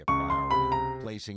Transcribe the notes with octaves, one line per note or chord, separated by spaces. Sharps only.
C#2 C#6
C6
C3 B5
A#5